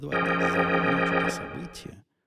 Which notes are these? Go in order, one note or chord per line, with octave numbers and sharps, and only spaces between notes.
F3 C#4 G#4 A#4 D#5 G5